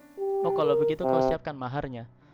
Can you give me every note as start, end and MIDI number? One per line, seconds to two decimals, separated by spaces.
0.19 0.61 67
0.63 0.90 70
1.03 1.29 48